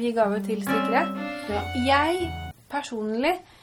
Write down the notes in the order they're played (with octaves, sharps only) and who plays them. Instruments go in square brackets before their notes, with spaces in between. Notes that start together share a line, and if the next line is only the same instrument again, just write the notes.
[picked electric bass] G3
[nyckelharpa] C4 E5 [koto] C#4 D5 G#5
[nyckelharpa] D4 F5
[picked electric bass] F2 [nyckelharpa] F#5
[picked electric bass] E2 G#2 C#3